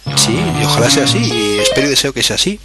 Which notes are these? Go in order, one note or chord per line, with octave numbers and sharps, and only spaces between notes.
C#2
E2
D3
C#3
A#2
G#4
C5
D#5